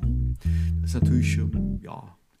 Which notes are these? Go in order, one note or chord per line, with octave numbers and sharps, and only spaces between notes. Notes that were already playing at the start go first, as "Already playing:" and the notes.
B1
E2
F2 D#3 G#3
F1 F2 G3